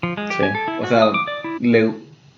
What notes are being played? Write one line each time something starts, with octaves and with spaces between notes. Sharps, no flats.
F3
G#3
G4
G#5
A4
E4
F#4
D#6
D6
D5
E4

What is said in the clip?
Sí, o sea, le